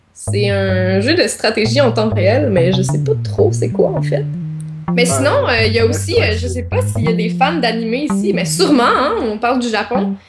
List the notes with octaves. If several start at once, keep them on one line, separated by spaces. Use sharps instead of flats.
G#2
A#2
G2
G#2
G2
G#2
A#2
G#2
C3
C3
D3
C3
A#2
G#2
G#2
A#2
G3
F3
D#3
D3
F3
D#3
F3
G#2
G2
F2
G#2
G2
G2
G2
F2
G2
G#2
G#2
D#3
F3
G3
G#3
F3
D#3
F3
G#3
G3
C4
A#3
G3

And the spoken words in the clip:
C'est un jeu de stratégie en temps réel, mais je sais pas trop c'est quoi en fait. Mais sinon, euh, il y a aussi, euh, je sais pas s'il y a des fans d'anime ici, mais sûrement, hein, on parle du Japon.